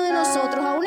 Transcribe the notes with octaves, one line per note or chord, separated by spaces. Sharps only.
C#4 F#4 G#5
F#5
C#4 F#4